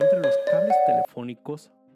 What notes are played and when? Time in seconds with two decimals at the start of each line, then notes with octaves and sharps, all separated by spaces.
0.01 C#5
0.24 C#5
0.47 D5
0.70 F#5